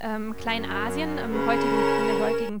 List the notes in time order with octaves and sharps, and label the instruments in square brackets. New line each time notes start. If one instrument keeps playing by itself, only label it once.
[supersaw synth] F#2
[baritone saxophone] C#3 [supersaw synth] C#4 A#4 E7 [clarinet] B4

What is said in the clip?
ähm, Kleinasien, im heutigen, in der heutigen